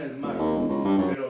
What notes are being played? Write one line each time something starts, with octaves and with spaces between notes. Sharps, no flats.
F1
D#2
E1
C#2
G2
F#2